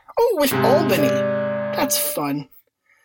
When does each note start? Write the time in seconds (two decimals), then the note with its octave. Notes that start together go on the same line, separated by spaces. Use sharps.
0.51 G#2 C3 G#3
0.98 D5